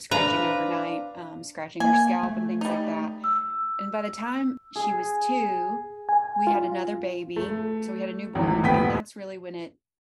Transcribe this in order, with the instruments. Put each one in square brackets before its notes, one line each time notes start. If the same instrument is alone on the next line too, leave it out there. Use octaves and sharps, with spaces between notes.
[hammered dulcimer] D4 C5 F5 [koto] B4 A#5
[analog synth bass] A#3 [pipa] G#5
[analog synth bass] A3
[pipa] G3 D#4
[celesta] E6
[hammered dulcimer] G#4
[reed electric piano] G#5
F4
[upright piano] A3
G#1 E2 A2
D#1 B3 G5 B6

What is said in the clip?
scratching overnight, um, scratching her scalp, and things like that. And by the time she was two, we had another baby. So we had a newborn. And that's really when it,